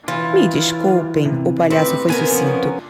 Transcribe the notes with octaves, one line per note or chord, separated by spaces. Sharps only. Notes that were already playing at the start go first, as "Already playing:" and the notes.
E3 F4
C3
A2 C4 G4 B4
B3 C4 A#4 B4 G#5
C#3 F3 C#4